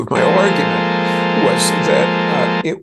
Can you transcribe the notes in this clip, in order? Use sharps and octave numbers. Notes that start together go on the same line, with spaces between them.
F3 G#3 A#3 A4 C5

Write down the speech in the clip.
of my argument, was that uh, it